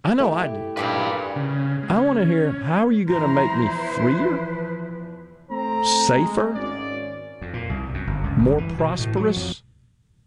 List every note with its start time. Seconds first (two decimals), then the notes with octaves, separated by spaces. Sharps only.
0.20 A3 E4 G4
0.77 G2 A#2 C#3 B4 D5 F5
1.36 C#3
1.83 G#3
1.98 C#4
3.08 E2 E3 F3 E4 C5 A#5
3.74 B4
5.50 A3 C4 C5 A#5
6.15 G#3
6.55 G#1 C#4 D5
7.42 F2
7.53 A#2
7.70 C2
7.94 F#2
8.07 G1
8.24 C#2
8.39 G1
8.58 E3
8.78 B2
8.99 A2
9.17 F#3
9.36 F2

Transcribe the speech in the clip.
I know I do. I want to hear how are you going to make me freer, safer, more prosperous,